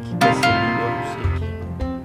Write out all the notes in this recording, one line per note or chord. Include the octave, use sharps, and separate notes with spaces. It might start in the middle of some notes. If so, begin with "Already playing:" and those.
F2 C3 D#3 G3 F4
F4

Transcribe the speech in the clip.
que quer ser líder ou você que